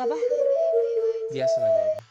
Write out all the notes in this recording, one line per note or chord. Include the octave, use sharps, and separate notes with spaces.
A#4
B4
D5
C#5
E5
A#4
A4
E5
E5
D#5